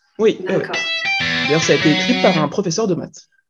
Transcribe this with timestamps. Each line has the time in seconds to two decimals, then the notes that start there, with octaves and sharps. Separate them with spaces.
0.75 E5
1.06 G5
1.21 E2
1.45 C4
1.63 E3
1.82 F#3